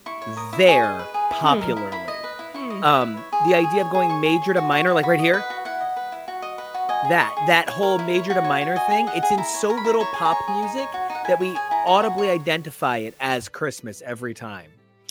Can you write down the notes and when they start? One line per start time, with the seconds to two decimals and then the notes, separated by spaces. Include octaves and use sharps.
0.06 E4 C#6
0.22 C#5
0.36 A#4 D#6
0.53 E4
0.68 G#4 C#6
0.83 D#5
0.99 B4
1.14 G#4
1.31 E4
1.46 D#5
1.61 A#4
1.77 E4
1.92 E4 B5
2.08 D#5
2.24 B4
2.39 E4
2.54 E4 C#6
2.70 D#5
2.85 B4
3.01 E4
3.17 C#5
3.32 G#4
3.48 C#5
3.64 G#4
3.80 C#5
3.95 G#4
4.09 C#5 C#6
4.26 G#4
4.42 C#5
4.57 F#4
4.72 C#5
4.87 F#4
5.03 F#4 B5
5.19 D#5
5.33 B4 F#5
5.50 F#4
5.65 E4 F#5
5.80 D#5
5.96 B4
6.12 E4
6.28 F#4
6.42 D#5
6.58 B4
6.74 F#4
6.89 D#5 G#5
7.05 G#4
7.20 D#5 C#6
7.37 G#4
7.52 E4
7.67 C#5
7.83 A#4
7.99 E4
8.15 C#5
8.30 F#4
8.44 C#5
8.61 F#4
8.76 D#5 G#5
8.91 G#4
9.07 D#5 F#5
9.23 G#4
9.38 E4 A#5
9.54 C#5
9.69 A#4 A#5
9.77 B5
9.85 E4 A#5
10.00 C#5 A#5
10.14 G#4 G#5
10.25 A#5
10.32 C#5
10.48 G#4
10.63 D#4
10.78 C#5
10.94 F#4
11.10 D#4
11.15 F#5
11.25 E4 G#5
11.40 C#5
11.55 G#4 G#5
11.71 E4 A#5
11.87 C#5 A#5
12.02 F#4
12.18 C#5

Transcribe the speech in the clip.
there popularly. Hmm. um the idea of going major to minor like right here that that whole major to minor thing it's in so little pop music that we audibly identify it as christmas every time